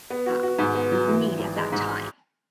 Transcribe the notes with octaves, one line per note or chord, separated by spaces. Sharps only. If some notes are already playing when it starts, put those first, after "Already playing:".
B3
F#4
F#4
G#2
B3
F#3
E3
G#1
G#1
G#3
G#2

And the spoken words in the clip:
um, need at that time.